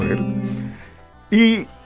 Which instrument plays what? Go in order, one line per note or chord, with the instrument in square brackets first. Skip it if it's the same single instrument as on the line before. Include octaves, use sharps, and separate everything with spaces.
[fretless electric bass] B2 G#3 C4 [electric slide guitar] G3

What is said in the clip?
ver. Y